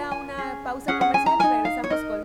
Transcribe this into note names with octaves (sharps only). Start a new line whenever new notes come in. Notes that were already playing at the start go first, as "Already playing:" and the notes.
Already playing: F4 A#4
G#5
C#4 G#4
C#4 G#4 F#5
F#5
G#5
A#5
D#4 A#4 G#5
F5
C#5
D#4 A#4 D#5